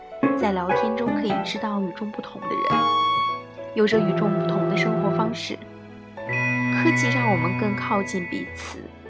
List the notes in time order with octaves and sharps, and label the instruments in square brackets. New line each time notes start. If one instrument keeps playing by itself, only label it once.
[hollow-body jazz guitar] C#4 A4 C5
F#4
G4 G#4 B4 C#5 F#5 G#5
G#3 D4
F3 G3 G#3 E5 G5
[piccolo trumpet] C#6
[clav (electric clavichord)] D#3 A#3 G#4
[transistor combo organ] E3 F3 G4 E5
[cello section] B2 [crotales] B6 D#7
[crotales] B6 C#7